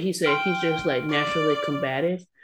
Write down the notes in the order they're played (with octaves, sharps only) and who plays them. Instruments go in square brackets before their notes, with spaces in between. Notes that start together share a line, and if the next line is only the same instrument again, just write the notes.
[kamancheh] G5 [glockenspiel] C6 F6 D7
[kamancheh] D5